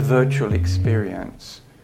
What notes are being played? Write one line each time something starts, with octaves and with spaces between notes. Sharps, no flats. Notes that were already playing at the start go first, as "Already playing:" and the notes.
Already playing: C#3
F2
F#2
G#2